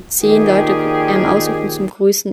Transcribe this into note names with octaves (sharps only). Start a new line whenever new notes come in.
A#2 D#3 F3 G4 G#4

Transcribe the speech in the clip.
zehn Leute ähm, aussuchen zum Grüßen